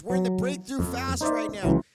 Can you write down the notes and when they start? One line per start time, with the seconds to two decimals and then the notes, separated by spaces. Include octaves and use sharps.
0.10 F#3
0.79 F2
1.21 D#4 C5 D5 E5
1.63 C#2 E3 F#3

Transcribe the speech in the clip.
We're in the breakthrough fast right now.